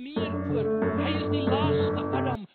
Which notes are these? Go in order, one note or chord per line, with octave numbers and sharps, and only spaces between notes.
F#2
D4
D3
A3
F#2
D4
G1
G1
F#2
D3
G1
G1
C3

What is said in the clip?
meer oor. Hy is die laaste Adam.